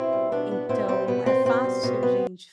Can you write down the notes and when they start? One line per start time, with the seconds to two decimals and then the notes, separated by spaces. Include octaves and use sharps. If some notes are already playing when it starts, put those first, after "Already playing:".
Already playing: B2 C4 E4
0.13 G3
0.32 B2 B3 D4
0.51 B3
0.69 B2 C4 E4
0.88 G3 C4
1.07 B2 B3
1.26 B3 C4
1.45 B2 C4
1.64 G3
1.83 B2
2.03 B3